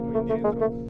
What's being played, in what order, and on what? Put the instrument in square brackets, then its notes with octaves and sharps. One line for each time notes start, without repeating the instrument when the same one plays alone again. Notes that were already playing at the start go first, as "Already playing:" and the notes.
Already playing: [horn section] C#3 F3 A#3
[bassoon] A3
A3
G#3
A3